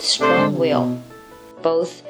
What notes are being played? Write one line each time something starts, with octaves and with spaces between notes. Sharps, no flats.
C3 A3 D4 A4 C5
D3
C3
B2